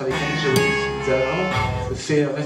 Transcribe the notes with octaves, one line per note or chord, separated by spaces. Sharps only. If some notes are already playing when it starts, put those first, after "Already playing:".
C#2 D#3 F3 F#4
G#4 C#5
F4 A4
C2 F2 G#2 B2